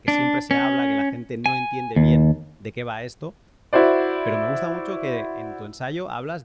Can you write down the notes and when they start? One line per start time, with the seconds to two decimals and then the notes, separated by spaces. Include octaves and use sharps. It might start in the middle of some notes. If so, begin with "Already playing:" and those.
0.08 D4
0.51 C#4
1.46 G#5
1.96 D#2
3.73 E4 F#4 C5 D5